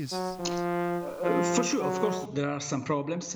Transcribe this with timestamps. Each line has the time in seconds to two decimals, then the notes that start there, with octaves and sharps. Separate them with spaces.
0.12 F#3
0.39 F3
1.23 F3
1.80 F#3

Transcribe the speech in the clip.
Is Uh, for sure, of course, there are some problems.